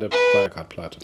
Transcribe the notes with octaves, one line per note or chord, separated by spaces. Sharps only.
B4